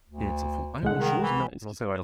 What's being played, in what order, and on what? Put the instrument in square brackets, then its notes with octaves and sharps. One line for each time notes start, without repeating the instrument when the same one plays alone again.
[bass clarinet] D2
[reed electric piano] C2 G#3 F#5
[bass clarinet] D#3
E3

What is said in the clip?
Ils s'en font pas grand chose. Non, non, c'est vrai.